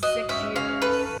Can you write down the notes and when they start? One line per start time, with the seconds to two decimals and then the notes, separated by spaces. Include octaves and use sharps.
0.03 F#4 D#5
0.29 C#4 E5
0.56 C#4 F5
0.82 A4 B4